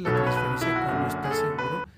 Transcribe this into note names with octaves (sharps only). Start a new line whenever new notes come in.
B1 B2 F#3 A4
C#5
B4
B4
E4
F#4
F#1 F#2 D3
G#4
A4
B4